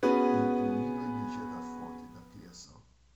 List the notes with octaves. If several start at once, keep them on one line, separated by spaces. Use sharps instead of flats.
B3 C#4 F#4 G#4 B4